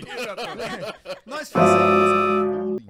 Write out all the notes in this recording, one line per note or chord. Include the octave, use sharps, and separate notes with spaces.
G1 F3 G#3 F#4 D5 E5 D#6 E6